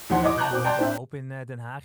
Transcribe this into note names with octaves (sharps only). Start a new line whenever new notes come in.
D#2 E3 F3 F#5 C6
E4 C#5 D#5 D6
G5 A5 A#5 C#6 F#6 G6
B2 C4 D6
D5 G5 A5 A#5 C6 G6
C4 D4 E5